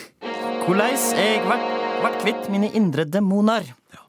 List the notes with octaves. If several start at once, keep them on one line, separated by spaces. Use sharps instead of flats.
G#2 F3 F#3 A#3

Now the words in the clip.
Koleis jeg vart, vart kvitt mine indre demoner.